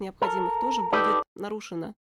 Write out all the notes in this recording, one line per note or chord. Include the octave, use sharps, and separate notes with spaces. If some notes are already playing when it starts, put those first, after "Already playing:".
A4 A#4
D#4 G4 A4 B4 D5